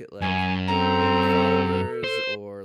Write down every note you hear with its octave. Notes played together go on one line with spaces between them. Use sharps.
F#2 G#5
C4 A4 A#5
C5